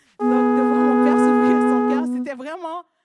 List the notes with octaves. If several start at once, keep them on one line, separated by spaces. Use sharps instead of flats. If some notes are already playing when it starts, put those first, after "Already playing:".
B3 G#4